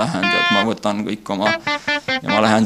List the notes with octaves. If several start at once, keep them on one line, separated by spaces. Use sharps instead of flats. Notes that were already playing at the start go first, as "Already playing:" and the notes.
F4
E4
D4
D4
C4
D4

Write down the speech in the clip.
lähen, tead, ma võtan kõik oma ja ma lähen